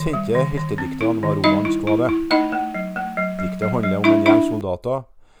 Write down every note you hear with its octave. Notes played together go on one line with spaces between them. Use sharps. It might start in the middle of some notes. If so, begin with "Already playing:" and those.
Already playing: D#3
G3
D#3
D#3
C4
E4
D#3
G3 D#4 D#5
E4
E4
E4
A3 D#4 D#5
A3
F#3
A3
F#3
F#3
F#3
F#3
D4 E4 E5
D4 E4 E5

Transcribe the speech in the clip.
kjente heltediktene var Roland Skvade. Diktet handler om en gjeng soldater,